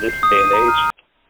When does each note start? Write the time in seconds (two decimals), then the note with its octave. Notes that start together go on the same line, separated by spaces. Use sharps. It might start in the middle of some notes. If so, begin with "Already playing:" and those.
Already playing: G6
0.09 C7
0.23 D#6
0.38 D#7
0.53 A#5
0.68 F6